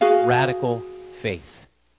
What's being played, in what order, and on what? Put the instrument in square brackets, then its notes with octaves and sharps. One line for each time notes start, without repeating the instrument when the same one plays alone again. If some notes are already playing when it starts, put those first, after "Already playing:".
[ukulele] F#4 G#4 F5